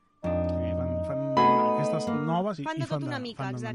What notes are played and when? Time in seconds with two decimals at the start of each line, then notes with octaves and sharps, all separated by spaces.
0.24 F2 D4 D#4
1.37 A3 B3 F#4 G#4 B5
2.07 A#3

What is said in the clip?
Sigui, fan, fan aquestes noves i, Fan i de tot fan, una mica, fan una exacte.